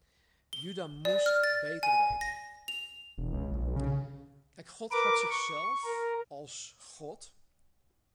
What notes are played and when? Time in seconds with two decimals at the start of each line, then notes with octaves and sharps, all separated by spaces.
0.53 G7
1.05 D5
1.26 F6
1.44 A6
1.83 G#5
2.21 A#6
2.68 F7
3.18 E1
3.33 C#2
3.51 A#1
3.62 B1
3.76 C#3
4.92 A#4 B4 D6
5.30 C#6
5.84 A#4